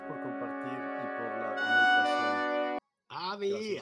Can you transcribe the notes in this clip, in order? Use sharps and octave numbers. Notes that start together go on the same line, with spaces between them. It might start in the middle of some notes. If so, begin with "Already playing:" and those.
Already playing: G#3 C#4 F#4
D5
B3 D4 F#4 F#5
D5